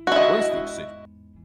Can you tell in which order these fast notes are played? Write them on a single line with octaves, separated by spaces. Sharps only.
F#4 E4 D#5